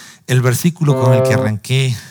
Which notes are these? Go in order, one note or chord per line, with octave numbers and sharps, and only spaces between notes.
C3